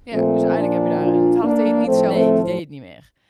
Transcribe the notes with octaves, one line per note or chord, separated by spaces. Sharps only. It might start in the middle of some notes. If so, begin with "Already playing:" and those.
A#2 F3 A3 C4
A#3 D4
D4 F4
A#3 D4
A2 F3 A3 C4
A3 C4